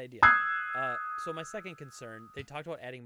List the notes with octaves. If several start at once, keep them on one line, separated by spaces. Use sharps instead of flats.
D#6 E6 F#6 G#6 C7